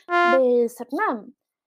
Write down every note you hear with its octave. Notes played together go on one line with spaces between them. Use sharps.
F4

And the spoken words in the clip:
del CERNAM,